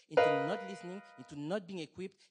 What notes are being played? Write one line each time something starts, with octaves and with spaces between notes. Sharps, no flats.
A#4 B4 D#5 F5